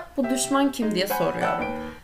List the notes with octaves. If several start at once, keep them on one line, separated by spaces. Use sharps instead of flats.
G4 E5
G#3 D#4
C5 F#5 G#5 B5 G6
D5 F#5 G5 A5 B5 E6
D#2 B4 G5 D7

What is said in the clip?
bu düşman kim diye soruyorum.